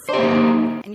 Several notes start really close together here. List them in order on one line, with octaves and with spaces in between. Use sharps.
C5 G4 A#3 D#4